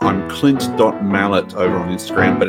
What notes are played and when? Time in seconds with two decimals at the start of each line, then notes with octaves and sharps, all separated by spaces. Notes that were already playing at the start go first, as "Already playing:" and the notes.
0.01 E2 E3 B3 E4
0.55 B2 F#3 B3 F#4
0.73 A4
0.92 E4
1.10 F#2 F#3 A3
1.64 A2 E3 A3
2.09 E4
2.17 D2 D3 B3 F#4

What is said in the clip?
I'm clint.mallet over on Instagram, but